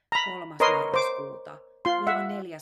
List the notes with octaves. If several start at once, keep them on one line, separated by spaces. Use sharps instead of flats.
A#5 B5
A#4 B4 C#5 D#5 C6 D#6
C5 D6
F4 C6
E5 F#5